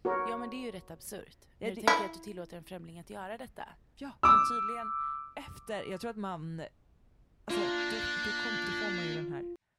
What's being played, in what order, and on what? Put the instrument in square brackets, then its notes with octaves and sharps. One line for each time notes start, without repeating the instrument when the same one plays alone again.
[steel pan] F#4 A#4 C#5
[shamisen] E4
[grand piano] D6 E6
[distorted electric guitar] A#3 A#4 [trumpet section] D4 [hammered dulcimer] F4